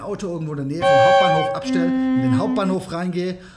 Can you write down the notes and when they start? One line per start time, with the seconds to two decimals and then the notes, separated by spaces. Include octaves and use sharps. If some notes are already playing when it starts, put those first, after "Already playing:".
0.82 C#5 G5
1.64 C4